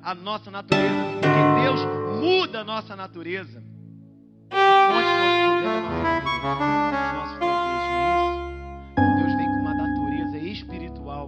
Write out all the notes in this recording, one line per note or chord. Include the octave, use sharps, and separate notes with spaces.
G3 D4 E5 A5
G#2 D3 D#3 C4 F#4
G4
F4
A3
E2
E4
C#6
C#3
D4
C#4
F4
G2 B3 C4 D4 G#5 G#6